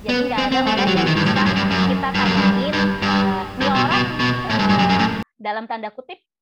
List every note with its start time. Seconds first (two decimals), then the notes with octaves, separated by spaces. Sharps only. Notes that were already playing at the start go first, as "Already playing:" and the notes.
0.09 B3
0.38 C4
0.52 C4
0.67 A3
0.77 G3
0.87 F#3
0.97 E3
1.07 D#3
1.16 G2
1.26 A2
1.36 G2
1.46 F#2
1.56 G2
1.71 F#2
2.15 G2
2.25 F#2
2.37 G2
2.73 G2
3.02 G2
3.61 G2
3.76 B2
3.92 B2
4.20 B2
4.50 A2
4.59 G2
4.69 G2
4.79 F#2
4.89 F#2
4.99 A2